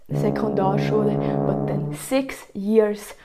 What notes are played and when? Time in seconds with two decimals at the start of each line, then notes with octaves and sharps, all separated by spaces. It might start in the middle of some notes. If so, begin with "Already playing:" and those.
0.11 C#2 D3